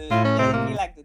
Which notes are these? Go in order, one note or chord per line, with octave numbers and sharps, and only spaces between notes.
A2 F4
C#4
C3 C4
A#3